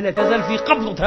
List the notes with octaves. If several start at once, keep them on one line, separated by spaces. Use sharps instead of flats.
C#4 A4 B4 C#5 D#5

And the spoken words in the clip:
لا تزال في قبضة